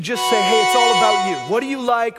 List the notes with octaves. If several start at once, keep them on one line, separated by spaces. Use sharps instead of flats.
F#4 B4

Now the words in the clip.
just say, hey, it's all about you. What do you like?